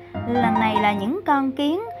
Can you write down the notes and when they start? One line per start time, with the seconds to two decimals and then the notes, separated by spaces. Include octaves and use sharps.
0.14 G#2 F5
0.35 G5
0.42 F3
0.55 A#5
0.69 G#3
0.75 A#5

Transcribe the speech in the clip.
lần này là những con kiến.